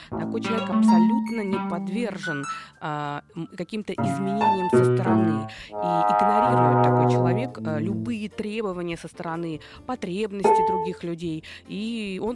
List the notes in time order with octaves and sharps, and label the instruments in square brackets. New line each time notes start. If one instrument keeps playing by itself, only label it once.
[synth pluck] A1
G3
C#5
A3
A#5
C#7
G3
F#6
E6
[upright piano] C#3
A5
B2
A2
[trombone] G#2
[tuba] B2
A2
[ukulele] A4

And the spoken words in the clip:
Такой человек абсолютно не подвержен э, каким-то изменениям со стороны и игнорирует игнорирует такой человек э, любые требования со стороны потребностей других людей, и он